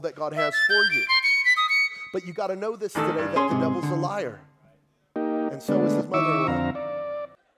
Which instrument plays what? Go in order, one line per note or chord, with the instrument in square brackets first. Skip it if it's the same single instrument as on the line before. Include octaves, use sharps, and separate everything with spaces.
[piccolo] E5
A6
G6
D7
C6
C#7
B6
D#6
C#7
[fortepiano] A1 D#3 A4
G2
[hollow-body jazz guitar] C#4 [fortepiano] G#4 C6
[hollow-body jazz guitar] G#2 C3
D3
[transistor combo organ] A#3 D#4 G4
D3 G#3 A3 B3 D4
D#3 E4 E5 C#6 D6 E6
F2 D3 C4 F5 A#5
D5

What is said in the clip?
that God has for you. But you got to know this today that the devil's a liar. And so is his mother-in-law.